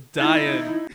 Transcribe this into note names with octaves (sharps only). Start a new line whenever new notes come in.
D#4 E4